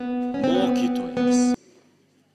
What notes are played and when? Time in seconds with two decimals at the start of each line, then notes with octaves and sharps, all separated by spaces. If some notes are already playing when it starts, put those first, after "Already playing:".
Already playing: B3
0.34 C#4
0.44 C4
0.54 B3
1.17 B3